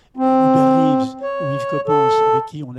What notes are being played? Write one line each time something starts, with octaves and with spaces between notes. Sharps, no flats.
C4
C#5
A4